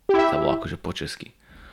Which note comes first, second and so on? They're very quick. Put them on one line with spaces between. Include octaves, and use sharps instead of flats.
G4 E4 E5